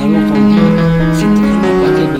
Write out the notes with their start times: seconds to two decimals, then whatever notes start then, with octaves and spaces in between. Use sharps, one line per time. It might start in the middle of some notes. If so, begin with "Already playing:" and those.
Already playing: G#3
0.14 D#4
0.35 G#3
0.57 E3
0.78 E3
1.00 D#4
1.21 G#3
1.43 C#4
1.63 F#3
1.85 D#3